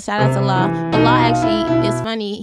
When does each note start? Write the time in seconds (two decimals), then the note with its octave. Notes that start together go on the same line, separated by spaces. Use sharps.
0.18 C3
0.56 E3
0.92 B2 D#4
1.18 F4
1.42 E4
1.67 B2 E4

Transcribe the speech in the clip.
Shout out to Law. But Law actually, it's funny.